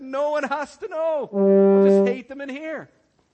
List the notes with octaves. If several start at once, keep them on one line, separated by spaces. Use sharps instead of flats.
G3